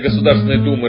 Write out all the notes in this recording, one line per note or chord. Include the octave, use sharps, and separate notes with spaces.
A2 G#3
A2 G#3
A2 A3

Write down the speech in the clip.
Государственной Думы